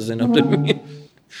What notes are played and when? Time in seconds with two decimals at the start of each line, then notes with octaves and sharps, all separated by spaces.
0.19 B3
0.28 A#3
0.37 C#4
0.47 D3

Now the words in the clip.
زینب